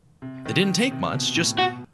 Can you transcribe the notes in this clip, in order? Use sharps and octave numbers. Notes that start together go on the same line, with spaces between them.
C3
D#3
C3
B2
A2
B2 F#4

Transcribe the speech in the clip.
It didn't take much, just